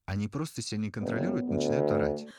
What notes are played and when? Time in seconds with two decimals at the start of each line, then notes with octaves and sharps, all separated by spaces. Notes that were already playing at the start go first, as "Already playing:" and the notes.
1.01 F#1 B3
1.48 D2
1.91 A3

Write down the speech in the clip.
Они просто себя не контролируют, начинают орать.